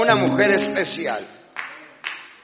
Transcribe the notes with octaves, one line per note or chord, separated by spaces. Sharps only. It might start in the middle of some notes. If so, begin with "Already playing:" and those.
Already playing: D#5
C3
C#4
G#3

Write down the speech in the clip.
una mujer especial.